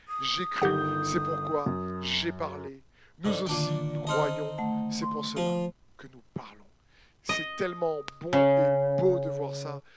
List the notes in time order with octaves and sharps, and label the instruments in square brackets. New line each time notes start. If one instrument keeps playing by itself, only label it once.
[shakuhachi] D#6
[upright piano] G1 D#3 G6 [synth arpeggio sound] G4 F#5
[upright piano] F#2
[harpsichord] G#2 D3
[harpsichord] A#2 D4 G5 [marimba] D3 D#3
[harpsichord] C4 D#4 D#5 [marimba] A5 C6 F6
[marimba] A3 F#5 A5
C6
[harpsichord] F3 F4
[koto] D#5
C#3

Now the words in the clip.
j'ai cru, c'est pourquoi j'ai parlé. Nous aussi, nous croyons, c'est pour cela que nous parlons. C'est tellement bon et beau de voir ça.